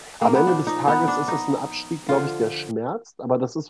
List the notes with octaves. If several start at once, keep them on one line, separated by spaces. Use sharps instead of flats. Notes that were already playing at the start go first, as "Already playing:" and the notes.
A#3
B3
A#2 F3 D4
D#4
B3
D4
D#4
D3 F3 F4